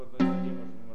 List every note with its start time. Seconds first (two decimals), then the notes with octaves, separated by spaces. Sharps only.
0.20 F#3 C4